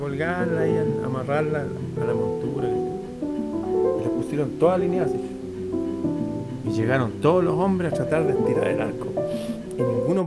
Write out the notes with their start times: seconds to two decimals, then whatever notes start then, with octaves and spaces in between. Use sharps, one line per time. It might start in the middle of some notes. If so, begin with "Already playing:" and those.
Already playing: E3
0.08 F#2
0.25 C4
0.40 A2 B4
0.50 A4
0.56 B3 G4
0.68 A2 A4
0.87 A2
1.03 B3
1.18 E3
1.34 F#3 A4
1.49 F#2
1.65 C3
1.81 E3
1.96 E3 A4
2.07 B3 B4
2.18 A4
2.27 E2
2.44 D3
2.54 G4
2.59 F#3 F#4
2.75 E2
2.90 G3
3.06 B3
3.21 F#3 D4
3.38 A3
3.53 G2 E4
3.63 F#4
3.69 F#3
3.74 A4
3.84 F#3 C5
3.95 E4
4.00 F#3
4.06 E4
4.15 C4
4.31 D3
4.47 F#3
4.62 G2
4.78 F#3 G4
4.89 F#4
4.94 C4
5.00 G4
5.10 G3
5.25 G3
5.41 F#2
5.57 F#2
5.72 C4 E4
5.88 G3
6.04 E3 D4
6.20 A2
6.35 C3
6.51 C4
6.66 G2 E4
6.82 G2
6.98 G3
7.13 G3
7.29 B2 F#4
7.44 F#3
7.61 F#2
7.75 F#2
7.91 E3 D5
8.07 B3
8.15 F#4
8.23 G3 G4
8.35 A2 A4
8.44 B4
8.54 G3 C5
8.70 D3
8.85 B2
9.01 G3
9.17 E3 D5
9.33 A3
9.48 A3
9.64 F#3
9.79 C4 C5
9.86 B4
9.94 C4 C5